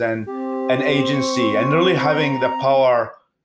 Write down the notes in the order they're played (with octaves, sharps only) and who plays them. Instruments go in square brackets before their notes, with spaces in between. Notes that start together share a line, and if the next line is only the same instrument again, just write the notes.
[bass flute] C4 [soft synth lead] G4
[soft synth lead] C#6
A#5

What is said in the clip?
and an agency and really having the power,